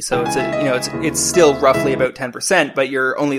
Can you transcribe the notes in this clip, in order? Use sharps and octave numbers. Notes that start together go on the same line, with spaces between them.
C#2 C#3 E3 G5
G#5
E5
D#5
D#2 C#3 E3
E5
C#2 C#3 E3 E5